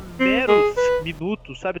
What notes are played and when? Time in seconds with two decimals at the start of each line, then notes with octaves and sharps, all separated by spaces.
0.20 C4
0.48 G#4
0.77 B4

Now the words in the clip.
meros minutos, sabe?